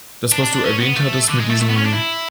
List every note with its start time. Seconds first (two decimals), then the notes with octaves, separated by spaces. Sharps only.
0.32 D4
0.43 D4
0.54 D4
0.64 C#4
0.81 B3
0.97 A3
1.29 D3
1.40 G#3
1.50 A3
1.61 A3
1.69 B3
1.77 C#4
1.85 D4
1.93 E4